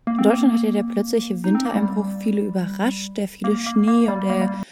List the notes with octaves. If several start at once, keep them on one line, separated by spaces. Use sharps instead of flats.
A#3
C4
A#3
D#4
C4
A#3
G3
A#3
A#3
A#3
G3
A#3
G3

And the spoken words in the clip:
In Deutschland hat ja der plötzliche Wintereinbruch viele überrascht, der viele Schnee und der